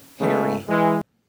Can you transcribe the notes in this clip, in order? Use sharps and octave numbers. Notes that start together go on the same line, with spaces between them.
C#2 C#3 G#3 A3 B3
E3 G#3